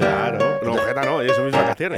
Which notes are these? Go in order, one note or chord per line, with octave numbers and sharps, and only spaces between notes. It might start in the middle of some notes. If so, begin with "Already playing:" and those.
D3 G3 A#3 G4
C#5
C#5
D5
C#5
A#2 G3 A#3 C#4 A#4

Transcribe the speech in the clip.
Claro. No, Entonces- Jeta no, eso mis vacaciones.